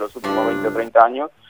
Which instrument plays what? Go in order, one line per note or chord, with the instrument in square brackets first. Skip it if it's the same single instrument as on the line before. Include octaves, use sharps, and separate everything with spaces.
[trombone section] C#2 G2 [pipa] F3 D4